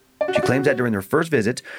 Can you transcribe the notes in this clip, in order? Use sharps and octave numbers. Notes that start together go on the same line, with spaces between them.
D5
F#4
D5
F#4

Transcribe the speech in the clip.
She claims that during their first visit,